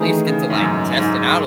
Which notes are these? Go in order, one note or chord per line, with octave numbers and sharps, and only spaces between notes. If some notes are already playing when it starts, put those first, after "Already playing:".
Already playing: D#3 E3 A3 D#4 G#4
C#3
G#2
F#2
G#2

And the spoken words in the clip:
least get to like test it out a